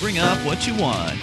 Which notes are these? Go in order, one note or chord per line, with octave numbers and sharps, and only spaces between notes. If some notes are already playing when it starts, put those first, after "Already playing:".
A#2 C#3 B3